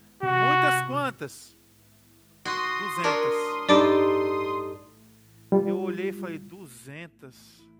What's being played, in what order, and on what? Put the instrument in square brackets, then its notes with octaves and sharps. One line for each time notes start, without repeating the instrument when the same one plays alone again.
[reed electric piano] C3 [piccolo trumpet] F#4
[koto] F#4 [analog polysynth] C6 D#6
[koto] D4 A#4 C#5
[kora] G2 [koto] D#4 A4 [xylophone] D5 D6 D7
[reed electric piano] G3 F4